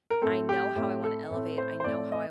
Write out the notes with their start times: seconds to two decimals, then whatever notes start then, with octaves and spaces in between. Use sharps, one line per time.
0.10 A#4
0.22 A2 A3 C4 A4
0.49 G4
0.76 A2 A3 C4 G4
1.04 A4
1.30 A2 A3 C4
1.58 C5
1.80 C5
1.84 A2 A3 C4 D5
2.12 D#5